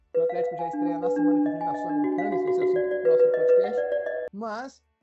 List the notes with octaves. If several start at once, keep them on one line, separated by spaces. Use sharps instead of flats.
B4
F5
F5
G#5
D4
G#5
B4
D4
D4
D#5
G#5
D#5
D4
F#4
F5
F#4
F#4
F#4
D5
D5
B4
B4
D#5
B4
F#5
D5
D5
D#5